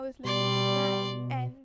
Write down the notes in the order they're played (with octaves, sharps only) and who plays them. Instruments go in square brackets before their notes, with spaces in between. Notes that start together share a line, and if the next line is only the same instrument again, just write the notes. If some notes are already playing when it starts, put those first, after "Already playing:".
[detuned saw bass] B2 [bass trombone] G3 [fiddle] D5 C6